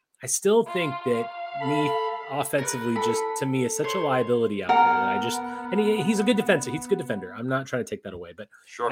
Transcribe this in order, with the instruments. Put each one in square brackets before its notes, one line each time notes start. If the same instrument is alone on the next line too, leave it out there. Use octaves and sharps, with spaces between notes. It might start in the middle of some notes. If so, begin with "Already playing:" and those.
[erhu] F4
F5
[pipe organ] A4 B5
[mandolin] A#4 B4
[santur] A4 [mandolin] B5
[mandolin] C5 C#5
[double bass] B3 [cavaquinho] A#4 [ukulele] F#5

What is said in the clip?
I still think that Neath offensively just to me is such a liability out there that I just and he, he's a good defender. He's a good defender. I'm not trying to take that away, but sure.